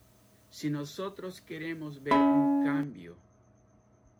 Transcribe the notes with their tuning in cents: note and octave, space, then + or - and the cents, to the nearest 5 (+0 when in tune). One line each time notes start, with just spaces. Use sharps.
C#4 +25 E5 -35 B5 +10